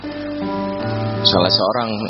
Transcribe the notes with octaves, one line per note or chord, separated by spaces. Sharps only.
D4
G3
A2
G3